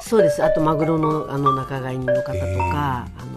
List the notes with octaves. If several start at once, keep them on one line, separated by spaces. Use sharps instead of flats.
D5
D#5
G5
G#4
D6
D5
A#5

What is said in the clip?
そうです。あとマグロのあの仲買人の方とか、えーあ